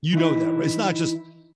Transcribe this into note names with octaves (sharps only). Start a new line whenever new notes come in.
E3 D#4 E4